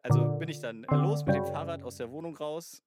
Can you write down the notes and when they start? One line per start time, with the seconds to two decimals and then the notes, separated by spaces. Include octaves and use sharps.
0.10 A#2 D3
0.89 D3 C4
1.27 F#2 C#3 G3